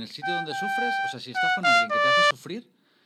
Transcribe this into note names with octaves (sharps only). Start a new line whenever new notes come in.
G5
G5
F#5
F5
D5